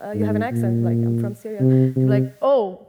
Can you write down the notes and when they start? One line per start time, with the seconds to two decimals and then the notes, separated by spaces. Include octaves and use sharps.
0.15 G#2
0.51 A#2
1.60 C3
1.96 C3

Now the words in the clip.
Uh, you have an accent, like, I'm from Syria. They're like, oh,